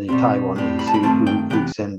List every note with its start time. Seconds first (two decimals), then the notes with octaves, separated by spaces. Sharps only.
0.09 B2 G3 C4
0.56 A2 G3 C4
0.79 B5
0.87 A5
0.94 B5
1.03 G2 D#3 A3 C4 A5
1.27 G5
1.50 C3 E3 B3 G5